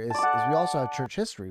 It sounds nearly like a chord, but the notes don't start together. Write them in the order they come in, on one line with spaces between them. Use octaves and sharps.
A5 D5 D6 F#5